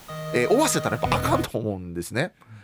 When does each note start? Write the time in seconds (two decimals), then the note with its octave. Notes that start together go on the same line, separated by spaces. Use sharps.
0.08 D#3 D#5 D#6
1.05 E1 C3 B3 B4 D#5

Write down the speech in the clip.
えー、負わせたらやっぱあかんと思うんですね。